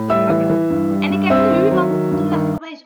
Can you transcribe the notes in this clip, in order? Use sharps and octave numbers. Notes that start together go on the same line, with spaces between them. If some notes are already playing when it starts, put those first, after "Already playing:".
Already playing: A2
G3 E5 E6
E3
E3
G2
G3
G2
C4 E5 E6
D#3
F#3
D#3
G2
D#3